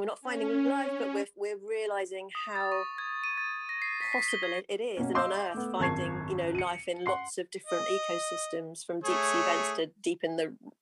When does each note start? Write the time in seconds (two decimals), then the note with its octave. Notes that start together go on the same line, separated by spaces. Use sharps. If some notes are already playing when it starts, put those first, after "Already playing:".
0.21 C#4
2.35 D#6
2.55 A6
2.72 C#6
2.98 G#6
3.24 D#7
3.38 A6
3.69 A#6
3.82 C7
4.01 B6
4.13 B6
4.28 G7
4.43 G#6
4.97 B2 A#3 C#4
5.14 D#5 F5 C6 D6 E6 G6
5.54 A3 B3
5.80 G#1 F#2 A5 C#6 G#6 C7
6.55 C#7 D#7
7.06 F#5 C6 C7
7.66 D#5
9.04 A3 G#4 C#5